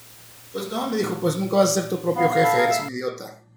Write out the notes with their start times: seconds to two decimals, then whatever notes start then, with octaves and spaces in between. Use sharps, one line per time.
2.15 B3 F5
2.30 F5
2.44 A4 B5
2.57 G#4 A#4
2.70 E5 E6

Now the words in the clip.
Pues no, me dijo, pues nunca vas a ser tu propio jefe, eres un idiota.